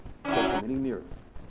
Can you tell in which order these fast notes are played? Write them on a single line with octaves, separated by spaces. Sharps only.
C#4 E4 F#3